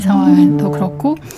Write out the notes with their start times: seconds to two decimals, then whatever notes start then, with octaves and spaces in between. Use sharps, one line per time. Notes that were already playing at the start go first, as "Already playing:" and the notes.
0.01 G3
0.12 C#4
0.24 D4
0.36 D4
0.47 D3